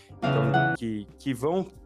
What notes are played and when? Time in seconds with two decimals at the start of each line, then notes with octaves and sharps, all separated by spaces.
0.22 E2 C#3 E3 F5
0.54 E3 F#5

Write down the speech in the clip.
então que, que vão